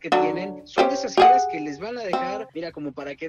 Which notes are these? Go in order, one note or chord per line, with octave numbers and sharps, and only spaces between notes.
D3 F#3
C#4 G4 C5
G4 G#4 F#5
C4